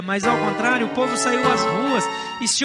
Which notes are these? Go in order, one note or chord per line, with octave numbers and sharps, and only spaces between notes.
D#3 F4 G4 B4
D3 C#4 D#4
A4 E5
F#3 A3 C4
A#5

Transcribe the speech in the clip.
mas ao contrário, o povo saiu às ruas e se